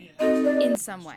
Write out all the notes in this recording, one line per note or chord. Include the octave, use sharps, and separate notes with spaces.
C4 D#4 F#4 A4 D#5
D5